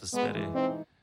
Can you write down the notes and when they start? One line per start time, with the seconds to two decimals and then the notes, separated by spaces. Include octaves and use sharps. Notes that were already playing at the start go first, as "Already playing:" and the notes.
0.14 G#3 B3
0.34 E3
0.54 C4 D#4